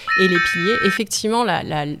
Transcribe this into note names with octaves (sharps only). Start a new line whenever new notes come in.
E6 A6 A#6 D#7
E6 G6 A6 A#6 C#7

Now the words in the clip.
et les piliers, effectivement, la,